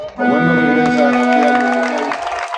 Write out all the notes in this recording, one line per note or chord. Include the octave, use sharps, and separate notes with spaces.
B3 F#5